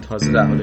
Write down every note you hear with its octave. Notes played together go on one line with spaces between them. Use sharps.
D2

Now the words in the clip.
تازه در حال